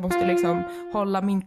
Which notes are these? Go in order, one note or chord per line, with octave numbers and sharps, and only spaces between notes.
F4